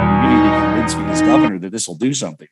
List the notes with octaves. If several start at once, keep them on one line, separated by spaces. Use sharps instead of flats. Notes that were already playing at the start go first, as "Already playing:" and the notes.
Already playing: E2 B2 G3
D#4
D#4